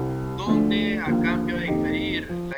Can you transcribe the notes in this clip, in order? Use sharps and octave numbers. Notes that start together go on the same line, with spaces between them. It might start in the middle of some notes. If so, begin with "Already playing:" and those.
Already playing: C2 C3 G3
D2 D3 F3 A3 D4
D#2 D3 F3 A#3
F2 D#3 A#3 D#4 G4
F3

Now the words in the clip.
donde a cambio de impedir la